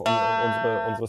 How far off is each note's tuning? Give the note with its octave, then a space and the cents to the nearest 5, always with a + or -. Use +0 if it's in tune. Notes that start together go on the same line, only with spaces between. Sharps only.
A3 +35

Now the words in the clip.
und, und unsere, unsere